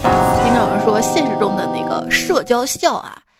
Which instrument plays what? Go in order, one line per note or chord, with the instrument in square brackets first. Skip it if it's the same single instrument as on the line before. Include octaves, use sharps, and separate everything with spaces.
[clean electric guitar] E2 [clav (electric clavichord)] A#2 C#3 F#3 [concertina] D#4 G4 [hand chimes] C5 F#5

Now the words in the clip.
经常有人说现实中的那个社交笑啊。